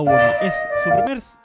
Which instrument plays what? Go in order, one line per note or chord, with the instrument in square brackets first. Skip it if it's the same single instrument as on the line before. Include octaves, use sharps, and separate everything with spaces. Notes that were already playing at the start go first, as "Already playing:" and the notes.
[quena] D5 [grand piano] F5
[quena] D#5
D5
[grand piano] F5